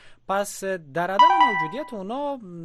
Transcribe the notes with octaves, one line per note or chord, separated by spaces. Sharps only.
B5
G5
B5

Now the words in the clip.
پس در عدم موجودیت اونا